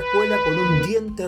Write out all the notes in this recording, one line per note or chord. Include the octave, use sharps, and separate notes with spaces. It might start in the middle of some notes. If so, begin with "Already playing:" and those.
Already playing: B4
D#2 D#3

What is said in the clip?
escuela con un diente